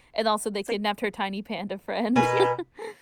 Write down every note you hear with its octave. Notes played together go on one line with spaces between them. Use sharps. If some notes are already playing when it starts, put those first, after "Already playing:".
B2 A#4 B4 G#5